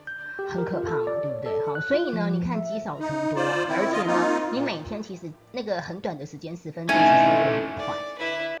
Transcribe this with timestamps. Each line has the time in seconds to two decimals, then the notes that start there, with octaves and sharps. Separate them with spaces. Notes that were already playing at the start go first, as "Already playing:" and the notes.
0.07 G6
0.39 G4
0.58 A#4
0.74 F4
0.87 A4
1.07 D5
1.30 C#5
1.46 A4
1.75 F#6
1.94 F4
2.13 F3
2.55 E5
3.00 D#4
3.36 F4 C5 D5
3.68 D#3 C4 E4
3.92 F4 D#5
4.07 A#3 C4 D#4 F4
4.55 A#2
6.89 C3 E3 A3 C#4 D#4 E4 G#5
7.79 D5
8.18 E4 B4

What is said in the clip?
很可怕嘛，对不对？好，所以呢，你看积少成多啊，而且呢，你每天其实那个很短的时间，十分钟其实过很快，